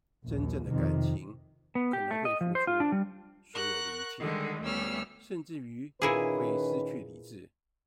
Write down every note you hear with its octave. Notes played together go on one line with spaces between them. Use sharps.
A#1 D#2
F2 C3 D#3
B3
G4
A3
D#5
F3
C5
F4
D4
G3
A#4 F#5 C#6 F#6
D3 D#3 G3 G#3
D2 G3 B3 C#4 E6 F6
A#2 D#3 C#4 E4 G#4 B4